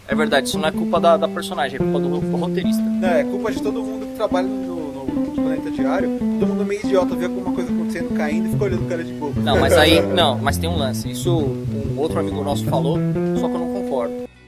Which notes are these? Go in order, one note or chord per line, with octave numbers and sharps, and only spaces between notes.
A3
B3
G3
G3
A3
G3
F3
F3
A3
B3
C4
D4
C4
C4
D4
C4
D4
C4
D4
C4
B3
A3
G3
C4
C4
B3
C4
B3
A3
B3
A3
A3
C3
B2
A2
B2
A2
E2
F2
G2
A2
F2
G2
A2
B2
C3
A2
B2
A2
A2
B2
G2
G2
A2
D3
E3
E3
F3
B3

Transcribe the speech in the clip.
É verdade, isso não é culpa da, da personagem, é culpa do ro- roteirista. Não, é culpa de todo mundo que trabalha no, no, Planeta Diário. Todo mundo é meio idiota, vê alguma coisa acontecendo, caindo e fica olhando o cara de bobo. Não, mas aí. Não, mas tem um lance. Isso um outro amigo nosso falou, só que eu não concordo.